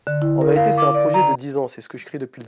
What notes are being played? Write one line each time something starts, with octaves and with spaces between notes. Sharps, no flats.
D3
E4
A#4
F5
D6
D5
A#5